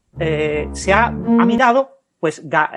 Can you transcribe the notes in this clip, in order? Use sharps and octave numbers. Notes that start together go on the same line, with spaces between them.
D2
C#2
D2
A#3